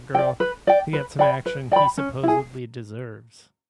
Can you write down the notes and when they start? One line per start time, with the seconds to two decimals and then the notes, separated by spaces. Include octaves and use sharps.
0.15 D5 G5
0.40 B4
0.67 D5 G5
0.93 B4
1.19 D5 G5 B5
1.46 B4
1.72 D5 G5 B5
1.97 C#4
2.23 E4 G#4